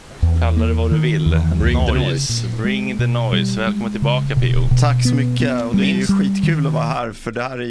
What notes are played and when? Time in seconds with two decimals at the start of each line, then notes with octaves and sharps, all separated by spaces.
0.22 E2
0.57 A#3
0.91 D#3
1.26 E2
1.60 C#2
1.95 C#3
2.29 A#2
2.64 G#3
2.99 B2
3.32 G3
3.67 G#3
4.02 C#3
4.37 B2
4.71 B2
5.05 B3
5.40 B3
5.74 G3
6.09 G3
6.43 D#3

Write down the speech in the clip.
kalla det vad du vill. Bring the noise. Bring the noise. Välkommen tillbaka P.O. Tack så mycket och det är ju skitkul att vara här för det här är